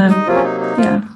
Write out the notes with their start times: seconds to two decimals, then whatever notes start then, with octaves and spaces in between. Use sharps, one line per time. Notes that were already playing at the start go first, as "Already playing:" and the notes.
0.09 D#4 D#5
0.26 C3 F3 F#3 A#3 F4
0.35 C#4
0.44 D#4
0.61 D#4
0.77 F3 F4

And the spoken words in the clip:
Um, yeah.